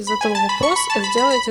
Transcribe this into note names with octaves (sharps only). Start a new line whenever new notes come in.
B5
G#5
A5
B5
C#6
B5
A5
B5
B5
B5